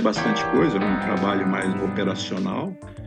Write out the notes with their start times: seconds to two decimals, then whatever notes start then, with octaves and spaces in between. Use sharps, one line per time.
0.16 D3 E3 A#3 G4 C#5
0.80 B1 G2 B3 C4 D#4